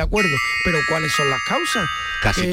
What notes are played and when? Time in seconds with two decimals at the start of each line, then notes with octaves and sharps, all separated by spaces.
0.16 E6 A#6 B6 C#7 D#7 F7
0.37 D6 C7
0.75 G#6 A#6
1.14 D#6 F7
1.72 G6 F#7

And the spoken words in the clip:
acuerdo. Pero ¿cuáles son las causas? Casi Que-